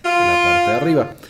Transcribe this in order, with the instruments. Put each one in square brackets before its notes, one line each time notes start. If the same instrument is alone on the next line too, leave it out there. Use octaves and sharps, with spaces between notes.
[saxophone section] F4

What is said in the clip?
en la parte de arriba.